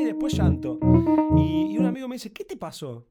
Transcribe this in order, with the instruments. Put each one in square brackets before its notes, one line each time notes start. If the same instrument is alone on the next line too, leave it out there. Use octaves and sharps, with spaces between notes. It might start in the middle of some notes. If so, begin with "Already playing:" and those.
Already playing: [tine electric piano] D#4
E2 C#3 F#3
E2 B2 F#3 D#4
E4
D#4
D#4
E2 C#3 E3
F#3